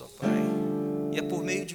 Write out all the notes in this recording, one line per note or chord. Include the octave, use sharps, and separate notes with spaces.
D3 F3 G3 A3 C#4 D4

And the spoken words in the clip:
ó Pai, e é por meio de